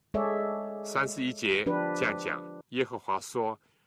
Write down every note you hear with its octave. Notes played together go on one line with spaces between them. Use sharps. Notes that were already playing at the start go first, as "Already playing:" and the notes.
G#3 G#4 A4 C#5 D5 E5
F3 D4 G4 B4